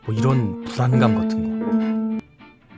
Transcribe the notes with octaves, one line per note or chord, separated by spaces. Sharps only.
A#3
A3
A#3
A3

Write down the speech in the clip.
뭐 이런 불안감 같은 거.